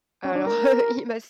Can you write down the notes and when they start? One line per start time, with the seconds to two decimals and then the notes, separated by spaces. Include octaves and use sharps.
0.24 C#4
0.35 D4
0.46 A#4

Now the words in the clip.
Alors, il